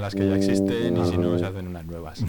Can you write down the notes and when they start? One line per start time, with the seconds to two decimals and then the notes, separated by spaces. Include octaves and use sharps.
0.13 G2
0.80 F2
1.13 F2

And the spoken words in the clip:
las que ya existen y si no se hacen unas nuevas.